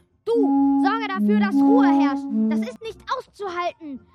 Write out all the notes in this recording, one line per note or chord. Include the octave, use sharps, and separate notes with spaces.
C#4
G#3
C#4
A3